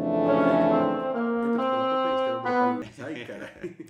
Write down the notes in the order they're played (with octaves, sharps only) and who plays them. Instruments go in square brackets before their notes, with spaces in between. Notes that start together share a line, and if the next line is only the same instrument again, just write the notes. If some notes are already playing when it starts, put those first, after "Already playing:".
Already playing: [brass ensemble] F2 C#3 E3 A3 D4
[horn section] C#4
C4
A#3
C4
B3